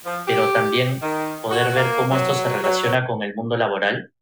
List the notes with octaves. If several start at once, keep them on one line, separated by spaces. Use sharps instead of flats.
F3
G4
D#3
F#4
A#3
F#3
F#3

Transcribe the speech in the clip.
pero también poder ver cómo esto se relaciona con el mundo laboral.